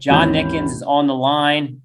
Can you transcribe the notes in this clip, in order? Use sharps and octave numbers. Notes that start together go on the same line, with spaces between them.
G#1 D#2 E3 C#4 B5 G6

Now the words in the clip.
John Nickens is on the line.